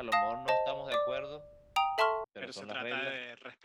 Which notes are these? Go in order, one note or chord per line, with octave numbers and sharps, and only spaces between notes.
F5 A5 D#6 A#6
C5 D#5 A5
D5 D6
G5 A#5 D#6 F7
A4 E5 A5 C6 C#6 F6